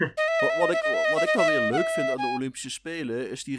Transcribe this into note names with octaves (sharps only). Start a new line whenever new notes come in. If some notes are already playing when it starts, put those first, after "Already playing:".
D#5
E5
D#5
E5
D#5
E5
D#5
E5
D#5
E5
D#5
E5
D#5
F#5
E5
G#5